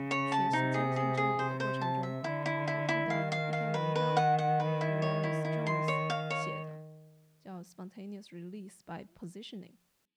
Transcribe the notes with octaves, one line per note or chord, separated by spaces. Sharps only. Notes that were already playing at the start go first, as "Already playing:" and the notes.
Already playing: C#3
C#5
A5
C3 D#4
G#4
G#4
G#4
C3 C5
C5
A5
E5
D3 E4
E4
E4
E4
D#3 F5
F5
F5
B4
B4
F#5
F#5
B4
E4
C#5
E4
E4
C6
C#5
F5
C#5